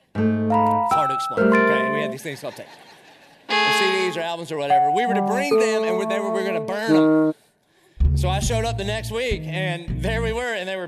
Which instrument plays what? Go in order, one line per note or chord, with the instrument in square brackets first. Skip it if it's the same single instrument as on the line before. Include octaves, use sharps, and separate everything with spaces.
[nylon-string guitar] G#2 A3
[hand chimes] F5 A#5 B5
[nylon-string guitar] G5 [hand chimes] E6
[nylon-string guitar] G3 A3 C5 [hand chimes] A#4 F6
[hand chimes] C6 A6 D7
[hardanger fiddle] A3 G#4
[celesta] F#5
[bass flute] G3
[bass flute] A3 [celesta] A4
[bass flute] D#3
[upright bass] D2 C#3
A#1 A2
D#3
B1 F3